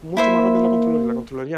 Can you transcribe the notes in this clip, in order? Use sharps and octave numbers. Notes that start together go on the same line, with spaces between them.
A#3 E4 C5 E5